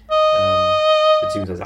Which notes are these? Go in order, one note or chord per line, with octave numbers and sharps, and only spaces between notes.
D#5